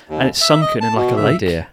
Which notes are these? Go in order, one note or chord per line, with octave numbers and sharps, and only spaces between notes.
D#2
E5
D#5
A5
B2
E5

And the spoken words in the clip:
and it's sunken in like a Oh, lake. dear.